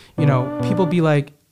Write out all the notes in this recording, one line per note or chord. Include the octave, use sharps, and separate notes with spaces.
B2 D4
B2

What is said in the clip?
you know, people be like,